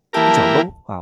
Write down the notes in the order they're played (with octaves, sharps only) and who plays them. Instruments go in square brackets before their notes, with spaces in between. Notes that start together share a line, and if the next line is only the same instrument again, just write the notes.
[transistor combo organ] E3 A#3 E4 G4 A#4 [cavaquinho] A4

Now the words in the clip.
比较 low 啊。